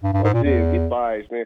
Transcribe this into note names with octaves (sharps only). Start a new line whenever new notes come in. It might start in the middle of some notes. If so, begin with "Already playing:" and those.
G2
G2
G#2
A#2
E2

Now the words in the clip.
vamos dizer, vitais, né?